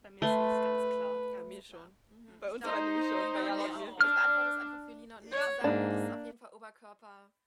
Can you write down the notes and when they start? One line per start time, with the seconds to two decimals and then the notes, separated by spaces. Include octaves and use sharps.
0.22 A3 B4 C6
2.65 D#4 C5
4.01 D4 F6
5.32 C#5
5.64 G#2 A#3 D4